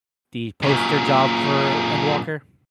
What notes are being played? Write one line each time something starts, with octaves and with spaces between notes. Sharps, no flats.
F#2 A#2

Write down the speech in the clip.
the poster job for Endwalker.